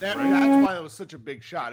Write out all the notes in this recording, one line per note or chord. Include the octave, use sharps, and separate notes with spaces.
C#4